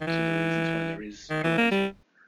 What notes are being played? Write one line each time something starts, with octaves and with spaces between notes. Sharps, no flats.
D#3
E3
D#3
E3
A#3
G3